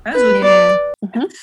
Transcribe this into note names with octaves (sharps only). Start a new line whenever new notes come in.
B4
D5